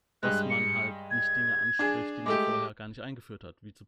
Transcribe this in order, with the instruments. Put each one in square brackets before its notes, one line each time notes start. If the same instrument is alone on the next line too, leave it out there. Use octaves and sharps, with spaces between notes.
[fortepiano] G2 G#3 [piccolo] F#6
[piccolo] C#7
G#6
[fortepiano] D4 G#4
[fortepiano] G#3 A3 G4 [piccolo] D6